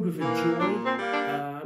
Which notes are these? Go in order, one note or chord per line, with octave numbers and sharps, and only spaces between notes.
E3 A#3
A#2 D4
C4
G3 A#3
D4